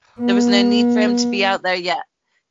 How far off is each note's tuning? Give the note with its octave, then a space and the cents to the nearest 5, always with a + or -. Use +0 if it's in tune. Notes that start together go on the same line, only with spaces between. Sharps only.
B3 -45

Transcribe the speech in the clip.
There was no need for him to be out there yet.